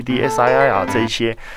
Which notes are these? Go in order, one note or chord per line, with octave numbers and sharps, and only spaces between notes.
A#2
A4
A#4
B6
C4
G2